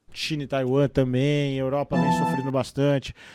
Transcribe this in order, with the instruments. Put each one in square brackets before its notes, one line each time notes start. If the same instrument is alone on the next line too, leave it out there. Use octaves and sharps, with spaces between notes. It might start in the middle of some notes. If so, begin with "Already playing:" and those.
[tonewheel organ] E3 [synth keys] F3 B3 [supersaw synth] A5